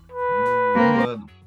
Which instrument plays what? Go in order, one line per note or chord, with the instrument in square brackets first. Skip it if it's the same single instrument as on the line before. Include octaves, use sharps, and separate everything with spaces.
[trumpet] B4
[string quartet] A#3 C4